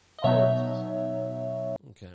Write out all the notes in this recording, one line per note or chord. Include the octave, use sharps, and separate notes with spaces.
D#5
B2 F#3 B3 D#4 C#5 E5